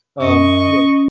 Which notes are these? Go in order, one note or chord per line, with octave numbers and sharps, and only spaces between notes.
F#2 C#4 D#5 C#6